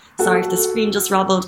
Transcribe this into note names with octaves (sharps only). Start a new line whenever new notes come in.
F#4 A4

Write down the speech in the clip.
Sorry if the screen just wobbled.